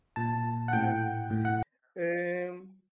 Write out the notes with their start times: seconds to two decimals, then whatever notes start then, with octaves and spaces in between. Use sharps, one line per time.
0.16 A#2 A5
0.68 F#5
0.73 A2 G5
1.30 A2
1.45 F#5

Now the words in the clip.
Ja. Øh,